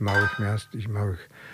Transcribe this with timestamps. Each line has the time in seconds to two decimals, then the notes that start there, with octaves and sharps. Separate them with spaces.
0.08 B5
0.14 G6
0.21 D#6